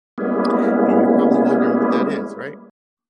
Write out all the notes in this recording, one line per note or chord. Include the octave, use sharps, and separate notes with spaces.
G3 G#3 A#3 B3 C#4 E4